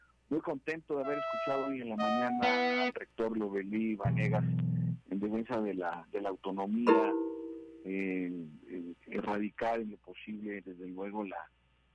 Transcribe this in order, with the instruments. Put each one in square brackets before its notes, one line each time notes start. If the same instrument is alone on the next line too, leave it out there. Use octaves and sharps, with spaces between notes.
[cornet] E5
[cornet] D#5 [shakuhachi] F#5
[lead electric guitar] B3 [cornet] E4
[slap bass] B2 E3 F#3
[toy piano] D#4 E4 G4 A#4 B4 B5